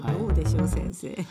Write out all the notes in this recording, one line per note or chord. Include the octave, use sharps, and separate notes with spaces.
D3
C#2
A2
F#3
B1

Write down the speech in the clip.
はい、どうでしょう先生。